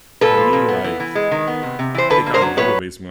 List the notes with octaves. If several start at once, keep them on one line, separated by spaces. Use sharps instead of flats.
A#2 A4 B4
F3
A#2
B3
E3
E3
G#3
D#3
B3
C3
C3
E3 C5
D3 A4 B4
A#3
A#4 C5
F#3
A2 B4 C#5